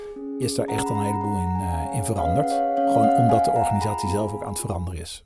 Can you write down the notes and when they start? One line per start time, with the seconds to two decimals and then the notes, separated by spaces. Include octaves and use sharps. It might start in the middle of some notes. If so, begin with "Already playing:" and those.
Already playing: G#4
0.16 C#4
0.42 G#4
0.68 C#4 F#5 A#5
0.86 B5
0.94 G#4 F#5 A#5
1.20 C#4 F#5 A#5
1.47 G#4 A#5
1.55 G#5
1.62 F#5
1.71 C#4 F5 G#5
1.86 C#5
1.98 G#4
2.18 F5
2.25 C#4 B4 D#5
2.44 F#5
2.51 G#4 C#5 F5
2.77 C#4 C#5 F5
2.95 F5
3.03 B3 D#5 F#5
3.29 B3 F5 G#5
3.55 F4 F#5 A#5
3.75 A#5
3.81 G#4 G#5 B5
4.07 B3
4.34 B3
4.59 F4